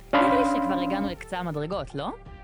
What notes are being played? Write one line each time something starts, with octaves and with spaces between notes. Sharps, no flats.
C#4 D4 F5 B5 C6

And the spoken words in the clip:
נראה לי שכבר הגענו לקצה המדרגות, לא?